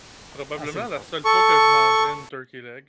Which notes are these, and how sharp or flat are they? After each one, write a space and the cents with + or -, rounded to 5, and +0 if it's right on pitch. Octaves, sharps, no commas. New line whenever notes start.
A4 +0 C#6 +0